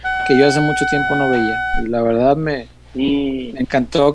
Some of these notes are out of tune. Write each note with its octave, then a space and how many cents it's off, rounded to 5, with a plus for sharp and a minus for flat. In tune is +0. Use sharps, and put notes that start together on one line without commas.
F#5 +25